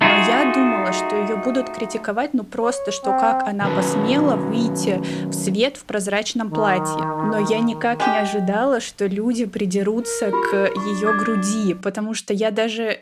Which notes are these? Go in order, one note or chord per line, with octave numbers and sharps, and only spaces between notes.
A3 D#4 F4 F#4 G#4
C#5
C4
D#3 F#3 A3 C#4 B4
D#3
G#3 G4
A#4
F4 G4 B5
D4 C#6
D6 G#6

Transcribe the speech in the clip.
Но я думала, что ее будут критиковать, ну просто, что как она посмела выйти в свет в прозрачном платье. Но я никак не ожидала, что люди придерутся к ее груди, потому что я даже,